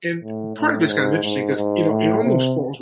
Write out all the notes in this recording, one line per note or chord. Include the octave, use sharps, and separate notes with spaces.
A2
A2
G#2
G#2
G#2
A2
C3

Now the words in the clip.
and part of it's kind of interesting because, you know, it almost falls